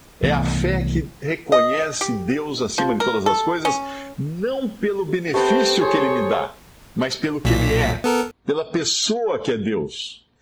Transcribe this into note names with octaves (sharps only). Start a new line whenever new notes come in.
C2 E3 A3 B3
D#5
G4
F3
A#4
A4
C#4
A3 B3 C4 G4 C5
G#4 A4 C5 C#5
B1 A#2 B6
B3 A4 A#4